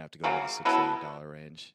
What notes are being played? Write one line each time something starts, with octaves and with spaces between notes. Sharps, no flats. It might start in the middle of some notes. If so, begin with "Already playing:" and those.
C#3 F#3 A#3
F#3 B3 E4 A4